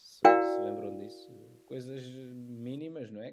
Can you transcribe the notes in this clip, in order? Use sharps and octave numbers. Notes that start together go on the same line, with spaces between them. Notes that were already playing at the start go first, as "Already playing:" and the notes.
E4 F#4 A#4 D5 F5 G5